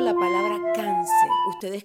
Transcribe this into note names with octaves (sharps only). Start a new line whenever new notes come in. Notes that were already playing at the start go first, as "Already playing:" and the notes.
Already playing: F4
C6
E5
F5
G#5
A5
B5